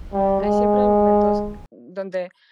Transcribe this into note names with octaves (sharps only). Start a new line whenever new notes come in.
G3
G#3